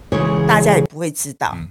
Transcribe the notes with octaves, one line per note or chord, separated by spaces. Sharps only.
C#3 E3 G#3 C#5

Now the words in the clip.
大家也不会知道。